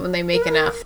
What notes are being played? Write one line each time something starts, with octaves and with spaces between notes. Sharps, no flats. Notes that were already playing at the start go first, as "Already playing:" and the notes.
A#4
B4
A#4